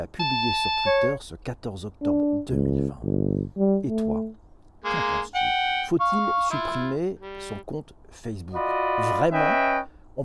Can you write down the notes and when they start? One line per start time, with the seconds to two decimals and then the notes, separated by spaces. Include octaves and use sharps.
0.20 A5
0.86 C#5
2.02 D4
2.50 C#2
3.03 G1
3.58 G3
3.88 A3
4.84 G#3 A#3
5.35 F#5 G5
6.00 F5 C#6
6.50 E4 F4
7.19 G3
8.55 F4 F#4 D5 D#5 B5
9.32 C#4 B4 D#5 E5 G5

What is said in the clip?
a publié sur Twitter ce 14 octobre 2020. Et toi, qu'en penses-tu? Faut-il supprimer son compte Facebook? Vraiment? On